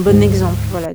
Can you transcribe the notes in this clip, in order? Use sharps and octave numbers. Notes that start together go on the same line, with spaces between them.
D2 G#2